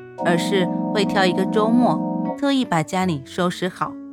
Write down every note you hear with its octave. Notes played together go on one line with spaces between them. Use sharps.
F3 G3 A3 B3 D#4